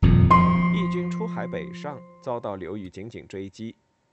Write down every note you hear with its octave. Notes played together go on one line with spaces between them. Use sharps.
D#1 F2 A#2
F3 C6